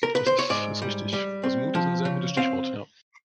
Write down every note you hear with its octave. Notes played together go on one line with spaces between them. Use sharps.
A#4
B4
C5
C#5
G#2 D5
G3
G3
C4
F3
C#3
C4 F5